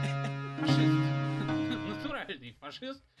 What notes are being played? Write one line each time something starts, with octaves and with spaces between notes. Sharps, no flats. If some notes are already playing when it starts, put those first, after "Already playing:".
Already playing: C#3
D#3
C#3
D#3
G#2